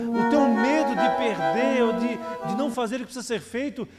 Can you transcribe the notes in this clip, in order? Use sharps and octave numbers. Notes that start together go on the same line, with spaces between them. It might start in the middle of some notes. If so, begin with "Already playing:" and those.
Already playing: A#3
F#4 A#4
C#4
F#4 A#4
C#4
E4 B4 E5 G5
C#4
E4 B4 E5 G5
A#3 E4
B4 E5
E4
B4 E5
A#3 G4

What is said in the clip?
O teu medo de perder ou de, de não fazer o que precisa ser feito